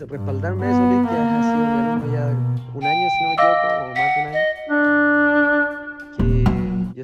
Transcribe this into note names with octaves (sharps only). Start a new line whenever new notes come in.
G2
B3
A#3
B2
G5
D#5 F5 D6 E6
F#5 B6
D#5
D4
D#1
F#3